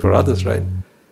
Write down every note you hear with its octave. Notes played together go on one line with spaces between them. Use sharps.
F#2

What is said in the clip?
for others, right?